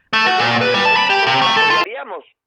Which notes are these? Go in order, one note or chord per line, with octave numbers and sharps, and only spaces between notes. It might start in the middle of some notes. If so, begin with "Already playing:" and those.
A3
F#4
A#2
B4
G3
A5
B5
G4
C3
A3
A4
F4